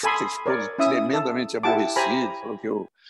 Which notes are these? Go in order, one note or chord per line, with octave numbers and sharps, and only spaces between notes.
A4 G#5 B5 C6 D#6
A#4 C#5 D5
C#4 E4 E5 D#6
A4
E4 G4 F#5 A5 D6
G4 C5 G#5 A#5 B5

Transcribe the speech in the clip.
ficou tremendamente aborrecido, falou que eu